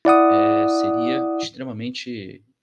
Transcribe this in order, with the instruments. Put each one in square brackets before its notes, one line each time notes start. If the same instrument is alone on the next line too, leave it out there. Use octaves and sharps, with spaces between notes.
[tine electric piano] E4 D5 F#5 D#6